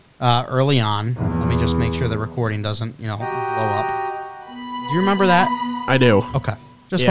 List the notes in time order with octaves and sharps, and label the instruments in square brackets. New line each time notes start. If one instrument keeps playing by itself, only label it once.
[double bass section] E2
[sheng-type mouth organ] F#4 G4 D#5 G5 A#5
[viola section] B3 B5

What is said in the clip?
uh, early on. Let me just make sure the recording doesn't you know blow up. Do you remember that? I do. Okay. Just yeah.